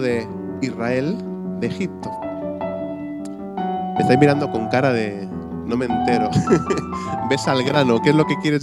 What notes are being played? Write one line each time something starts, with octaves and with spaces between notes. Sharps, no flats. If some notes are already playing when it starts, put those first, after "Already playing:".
Already playing: D3
G2
F#3
F#2
F#3
F#2
F#3
F#3
F#2
F#2
F#3
F#2 A5
D3 E5
F#2 D5
F#2 E5
D3
D3
G3
G3
F#3 F#5
F#3
F#3 F#5
A2
F#3 F#5
A2
A2
F#3
F#3
E2
E2
B2
E2 F#5
G5
E2 F#5
E2
E2 E6
F#3 D6
F#3
C6
A2 G5
A5
A2
A2 B5
F#3
A5
F#3
A5
F#3
G3 B5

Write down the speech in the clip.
de Israel de Egipto. Me estáis mirando con cara de no me entero. Ves al grano. ¿Qué es lo que quieres